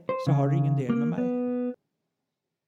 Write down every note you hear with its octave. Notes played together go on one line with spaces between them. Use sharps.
C5
C#3
A#3
B3